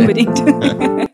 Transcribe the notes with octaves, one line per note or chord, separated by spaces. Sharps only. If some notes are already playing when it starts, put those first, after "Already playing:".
Already playing: E3 A#3 E4 G4 A#4
A#2 F3 A3
G3 D4 A4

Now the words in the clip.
unbedingt.